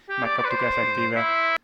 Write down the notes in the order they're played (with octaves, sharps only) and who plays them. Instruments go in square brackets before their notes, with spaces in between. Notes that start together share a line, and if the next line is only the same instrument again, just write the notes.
[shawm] G4
D5
D5
B4
C5
E4